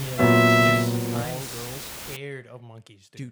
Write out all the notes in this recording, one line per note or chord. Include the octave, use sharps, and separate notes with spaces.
A#2 F#3 B3 E5